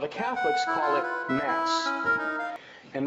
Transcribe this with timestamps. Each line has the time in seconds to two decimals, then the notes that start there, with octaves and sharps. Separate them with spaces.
0.17 G5
0.36 F#5
0.67 E4
0.81 F4
1.03 B4
1.29 E5
1.47 E4
1.85 C#4
2.05 A#4
2.18 D#4
2.39 F5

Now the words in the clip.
the Catholics call it Mass. And